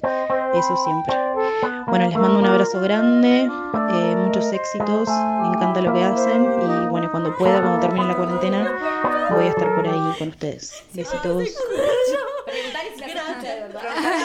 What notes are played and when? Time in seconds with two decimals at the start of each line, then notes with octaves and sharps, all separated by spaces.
0.03 C4 D#5
0.30 C4 C5
0.56 B5
0.82 G5
1.09 C4 D5
1.35 A4
1.62 B3 A5
1.88 A#3 F5
2.15 A3 A#4
2.41 A#3 F4
2.69 F4
2.95 D#5
3.21 F4
3.48 D4
3.74 A3 D5
4.00 A#4
4.27 D#5
4.53 C5
4.80 G#3 C5
5.07 A3 G#5
5.33 G4
5.60 E4
5.87 A#3 E4
6.13 C5
6.39 G4
6.66 D#4
6.92 D#4
7.19 C5
7.45 A#3 A4
7.55 B3
7.63 A#3
7.72 E4
7.98 B3 E4
8.25 C5
8.52 F#4
8.78 D#4
9.04 B3 D5
9.31 G3 A4
9.57 F#3 A#4
9.83 G4